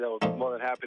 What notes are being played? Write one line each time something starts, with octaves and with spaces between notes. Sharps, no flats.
A#2 F3 A3 D#4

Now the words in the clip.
that would be more than happy